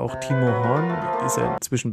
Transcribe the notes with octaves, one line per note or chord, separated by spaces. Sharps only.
C3
B4
F#3
A#4
F4
A3
F3
A#3
A3
F#3